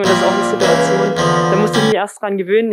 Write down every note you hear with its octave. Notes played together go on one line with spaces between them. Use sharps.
A#1 A#2 G3 A#3
C#2 C#3 E3 A#3
E2 D3 F3
D3 G3 C#4